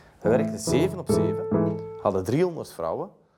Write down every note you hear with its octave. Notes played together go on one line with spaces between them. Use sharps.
A2 E3
F#2 C#3 E3
G#2 E3 A4
G#2 E3